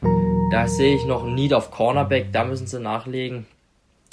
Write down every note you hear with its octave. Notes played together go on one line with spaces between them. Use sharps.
D#2 A#2 E3 F#3 A#4 A#5
G2